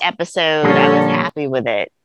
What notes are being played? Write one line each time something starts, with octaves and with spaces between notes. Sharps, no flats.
A#2 D3 F3 G3 A#3 C#4 A4